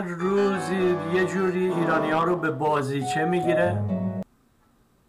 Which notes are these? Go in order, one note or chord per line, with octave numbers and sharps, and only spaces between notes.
D2 G#4 D6
C4 D5 G#5 F#6 G6
G2 F#3 B3 C#5 E6
G2 E3 D4
A5
D#2 C3 D#3 E3 G3 A3
G#4
F#5
B2 D5 D#5
D2 G#2
A#2 F#3 E5